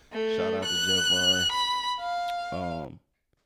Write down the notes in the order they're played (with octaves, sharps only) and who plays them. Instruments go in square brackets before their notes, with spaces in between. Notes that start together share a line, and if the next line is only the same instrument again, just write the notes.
[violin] A3
F#6
B5
F5